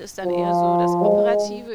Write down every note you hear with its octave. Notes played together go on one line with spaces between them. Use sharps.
F3
G#3